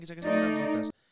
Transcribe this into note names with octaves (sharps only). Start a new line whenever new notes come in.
A3 D#4 D5